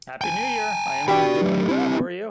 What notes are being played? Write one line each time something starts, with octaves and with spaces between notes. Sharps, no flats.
G5 G#5
D4 F#4 G4 B5
F#3 A3
C4 E4